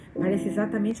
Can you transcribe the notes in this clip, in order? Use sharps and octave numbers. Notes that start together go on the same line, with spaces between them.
E3 G#3 C4 F4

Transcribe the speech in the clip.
Parece exatamente